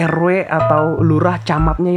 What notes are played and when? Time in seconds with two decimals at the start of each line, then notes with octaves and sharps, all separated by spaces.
0.07 A6
0.59 A#2 E5 B5 D#6
0.77 F6
0.99 A2
1.58 G#1 E6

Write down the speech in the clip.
RW atau lurah camatnya